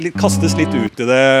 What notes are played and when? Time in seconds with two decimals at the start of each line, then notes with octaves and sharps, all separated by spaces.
0.15 G2
0.31 C#4
0.47 E4
0.64 G3